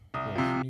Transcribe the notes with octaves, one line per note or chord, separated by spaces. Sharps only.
C2 D#6
C3 F3